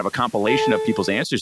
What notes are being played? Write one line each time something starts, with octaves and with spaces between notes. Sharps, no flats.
A4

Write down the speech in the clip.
of a compilation of people's answers